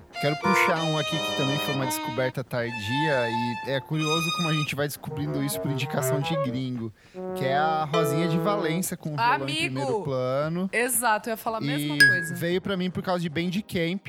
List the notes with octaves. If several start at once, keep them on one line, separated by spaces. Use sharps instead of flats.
F5
F4 A#4 B4 D6
D#3 D#5
G#2 G3
D#4
A5
D#6
D#3
D2
G#3
F#2
C3
D#3
C3
E3
C#5
C2
F#3
E3 A4 E5 E6
G#6